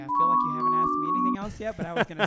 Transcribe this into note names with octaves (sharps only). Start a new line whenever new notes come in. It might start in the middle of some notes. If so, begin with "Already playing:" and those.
Already playing: D4
B5
C#6
B3
D6
F#4
C#6
D4 D6
C#6
B3